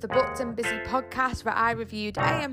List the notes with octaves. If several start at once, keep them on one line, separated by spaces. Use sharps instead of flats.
D#2 G#3 F#5
F4 A4 B4 C5 E5 F5
C#2 G2 B2 C4 D#4 A#5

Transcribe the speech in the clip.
the Booked and Busy podcast where I reviewed A.M.